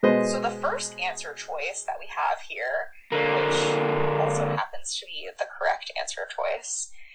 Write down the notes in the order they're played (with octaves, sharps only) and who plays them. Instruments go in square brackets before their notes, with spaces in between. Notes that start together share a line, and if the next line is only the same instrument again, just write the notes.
[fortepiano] B2 G#3 B4 C5 D#5
[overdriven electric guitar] D3 A#3